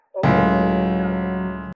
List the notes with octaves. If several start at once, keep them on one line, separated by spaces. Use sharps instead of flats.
C#2 A2 F#3